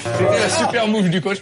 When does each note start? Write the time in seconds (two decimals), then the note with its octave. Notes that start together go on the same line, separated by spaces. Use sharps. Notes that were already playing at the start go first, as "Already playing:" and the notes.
0.05 A#2
0.14 G#2
0.23 F#3